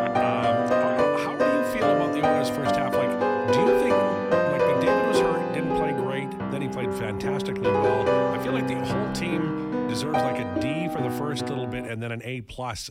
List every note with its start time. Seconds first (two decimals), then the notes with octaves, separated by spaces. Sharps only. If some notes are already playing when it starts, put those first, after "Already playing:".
Already playing: C2 B2 D5 F5
0.15 B2 D#5 G5
0.42 D5 F5
0.57 B3
0.70 C5 D#5
0.98 D3 B4 D5
1.40 B3 C5 D#5
1.81 D3 D5 F5
2.23 B3 D#5 G5
2.65 G2 D5 F5
2.93 B4 D5
3.06 B3
3.21 G#4 C5
3.48 B3 B4
3.57 G#4
3.66 G4 B4
3.90 G2 B4 D5
4.31 F3 C5 D#5
4.59 B4 D5
4.73 C4
4.86 G#4 C5
5.14 F3 G4 B4
5.56 C4
5.70 G#4
5.98 G3
6.40 C2
6.82 G3
7.23 G3
7.64 C2 B4
7.74 G#4
7.84 G4 B4
8.06 C3 B4 D5
8.48 C3
8.90 C2
9.31 D#3
9.72 B3
10.14 B3 D#5 G5
10.56 D#4
10.98 B2
11.39 B2